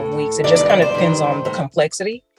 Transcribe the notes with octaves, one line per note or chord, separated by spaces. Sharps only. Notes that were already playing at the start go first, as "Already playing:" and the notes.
Already playing: A2 A4
G2 D#3 D5
D5
D5
C5
G2 D#3
A2